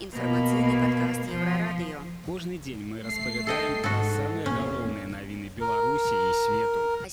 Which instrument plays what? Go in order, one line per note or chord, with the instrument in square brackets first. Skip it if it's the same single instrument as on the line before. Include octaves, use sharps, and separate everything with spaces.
[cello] B2 A#3
F3
[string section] A3 C7
[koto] A4 D#5 G5
[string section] G#2 [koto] F#4 A4
[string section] E2 A#2 [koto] C#4
[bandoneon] A#4